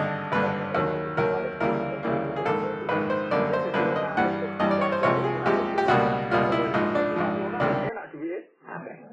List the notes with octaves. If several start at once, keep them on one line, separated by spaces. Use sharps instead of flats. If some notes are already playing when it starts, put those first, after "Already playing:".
Already playing: G#1 G2 D3 D#5
G#1 G2 D3 B4
D#2 D#3 F#3
D#2 D#3 F#3 A#4
D2 C#3 E3 G3 A#3 A#4
D2 C#3 E3 G3 A#3
G#4
A#1 G#2 D#3 A4
A#1 G#2 D#3 B4
C5
F#2 D3 G3 A#3 D5
C5
F#2 D3 G3 A#3 B4
D#5
G2 E3 G3 F#5
G2 E3 G3 D#5
D5
C#5
C5
C2 C3 F3 G#3 C#5
G#4
C2 C3 F3 G#3 G4
G4
C#2 B2 G3 A#3 F#4
C#2 B2 G3 A#3 F4
E4
A#1 G#2 F3 D#4
D4
A#1 G#2 F3
C#2 C3 D#3 G3 D4